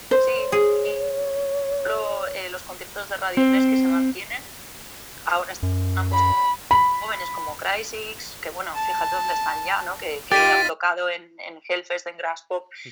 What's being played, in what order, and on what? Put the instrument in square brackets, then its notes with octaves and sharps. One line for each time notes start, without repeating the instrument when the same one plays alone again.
[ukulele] C5
[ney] C#5
[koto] G#4
[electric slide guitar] C4
[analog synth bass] F#2
[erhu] B5
[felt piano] B5
[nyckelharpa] A5
[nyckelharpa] D#4 F4 [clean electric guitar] G4 [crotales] A6 B6 D#7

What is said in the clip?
sí, eh, los conciertos de Radio 3 que se mantienen, ahora están jóvenes como Crysis, que bueno, fíjate dónde están ya, ¿no? Que, que han tocado en, en, Hellfest, en Grass Pop,